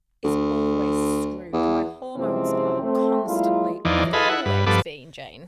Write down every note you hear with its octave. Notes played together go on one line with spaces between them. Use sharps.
D2
E2
F#2 C3 E3 F3 G#3 C4
A3 C4
F#3 G#3 A#3 E4 F4
E2 E3 F3 D#4 D5
F4 G#4 A4 B4 D#5 B5
E4 F#5
G2 B4
G2 F3 B3 A4 B4 D6